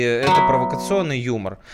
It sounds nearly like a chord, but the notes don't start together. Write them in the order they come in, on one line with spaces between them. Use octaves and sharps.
F#4 F#3 B3 E4